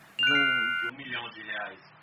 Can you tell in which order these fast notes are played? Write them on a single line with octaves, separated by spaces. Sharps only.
F7 F#6 D7 F6 C7